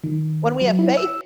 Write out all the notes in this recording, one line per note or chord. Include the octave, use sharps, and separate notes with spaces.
D#3
F#3
E4
E6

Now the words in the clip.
When we have faith